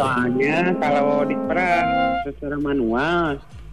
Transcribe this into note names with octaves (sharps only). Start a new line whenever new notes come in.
G#3 A3 C4
E3 A#3 C4 F5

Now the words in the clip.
Soalnya kalau diperah secara manual,